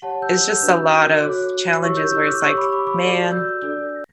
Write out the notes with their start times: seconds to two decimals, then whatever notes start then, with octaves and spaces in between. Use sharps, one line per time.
0.02 G4 C#5 F#5 A5
0.22 E6 G6
0.42 E6 G6
0.62 D4 F#4 B4
1.22 F#4 A4 C#5 D6 F#6
1.82 E4 G4 C#5 C#6 E6
1.97 E6 G6
2.12 E6 G6
2.27 D6 F#6
2.41 G4 C#5 C#6 E6
2.57 B5 D6
2.72 B5 D6
2.87 B5 D6
3.02 F#4 A4 D5
3.32 E6 G6
3.62 D4 A4 D5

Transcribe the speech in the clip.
it's just a lot of challenges where it's like, man,